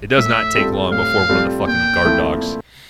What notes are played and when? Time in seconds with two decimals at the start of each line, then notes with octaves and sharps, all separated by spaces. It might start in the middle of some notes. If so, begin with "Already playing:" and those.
0.17 A2 E5
0.55 G3 C4 F4 A4
0.92 A2 F5
1.29 G3 C4 F4 A4
1.67 A#2 G5
2.05 F3 A3 C4 E4
2.42 A#2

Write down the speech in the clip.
It does not take long before one of the fucking guard dogs